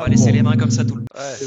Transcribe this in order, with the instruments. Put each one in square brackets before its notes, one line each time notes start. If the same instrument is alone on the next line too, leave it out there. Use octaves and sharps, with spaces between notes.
[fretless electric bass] A2 C3 G#3 A#3